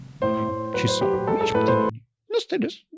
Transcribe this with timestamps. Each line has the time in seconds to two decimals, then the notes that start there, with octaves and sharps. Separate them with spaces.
0.22 A2 C5
0.48 A2
0.74 F#3 B4
0.88 C5
1.01 F#3 G4
1.14 G4
1.27 G#3 A4
1.41 A4
1.54 A2 B4
1.68 C5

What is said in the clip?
էլի չի սահում, ինչ պիտի լինի։ Նստել ես,